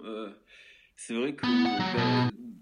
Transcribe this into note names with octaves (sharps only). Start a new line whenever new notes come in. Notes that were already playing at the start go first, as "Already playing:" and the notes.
B3
F#5
F#3
B2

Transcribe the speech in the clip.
Euh, c'est vrai que ben,